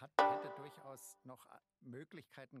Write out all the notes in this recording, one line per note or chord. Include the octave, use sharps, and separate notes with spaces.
G3 D4